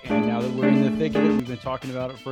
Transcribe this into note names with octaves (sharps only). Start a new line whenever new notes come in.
A3 D4 G#4 D5
A3 D4 G#4 D5
A3 D4 G#4 D5